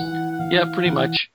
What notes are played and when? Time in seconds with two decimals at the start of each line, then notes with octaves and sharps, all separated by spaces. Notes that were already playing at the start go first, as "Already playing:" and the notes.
Already playing: E3 F#5
0.33 F#5
0.39 E3 F5
0.63 F5
0.85 E3 F#5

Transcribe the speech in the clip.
Yeah, pretty much.